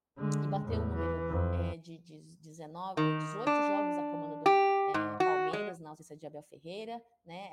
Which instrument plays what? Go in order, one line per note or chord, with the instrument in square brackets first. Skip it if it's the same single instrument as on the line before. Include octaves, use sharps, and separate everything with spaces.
[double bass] D3 G#3
E2 A2
E3
F2
[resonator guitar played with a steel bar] D#3
D4
G4
G#2
F#4
G#3